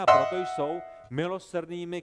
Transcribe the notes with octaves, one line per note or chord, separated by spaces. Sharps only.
D#5 E5 F#5 C6 E6